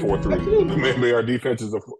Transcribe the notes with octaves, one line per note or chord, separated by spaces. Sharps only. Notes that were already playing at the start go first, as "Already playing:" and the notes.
Already playing: E3
C#3 G#3
G#3
G#3 C#4
F3
E3
G3
C#3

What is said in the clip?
to a four three. Maybe our defense is a